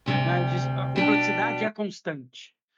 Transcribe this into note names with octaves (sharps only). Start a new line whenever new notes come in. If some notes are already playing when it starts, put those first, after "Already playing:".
D2 C3 G3
B2 G3 D4 G4